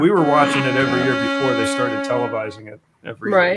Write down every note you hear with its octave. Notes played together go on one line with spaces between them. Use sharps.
C#4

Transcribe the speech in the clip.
We were watching it every Yeah. year before they started televising it every Right.